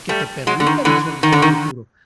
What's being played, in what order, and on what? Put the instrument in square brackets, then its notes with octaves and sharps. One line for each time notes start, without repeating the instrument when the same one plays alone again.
[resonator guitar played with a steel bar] G3 A3
F#3 G#3
D3
D#3
D3 E3
D#3
D3
D#3